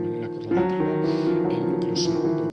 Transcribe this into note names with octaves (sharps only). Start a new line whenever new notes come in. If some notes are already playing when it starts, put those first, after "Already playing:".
Already playing: D#3 F3
F3
F#3
D#3
E3
F3
F#3
F3
F3
F3
E3
D#3
E3